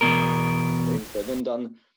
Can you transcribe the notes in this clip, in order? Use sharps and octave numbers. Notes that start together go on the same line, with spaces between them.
E2 G2 B2 A#4